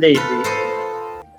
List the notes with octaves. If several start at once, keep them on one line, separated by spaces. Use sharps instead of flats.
F4 A4 B4
A4 C5 D#5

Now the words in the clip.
de, la, de la